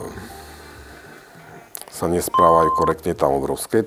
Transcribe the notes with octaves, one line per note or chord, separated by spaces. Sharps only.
C6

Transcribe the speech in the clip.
sa nesprávajú korektne tam obrovské.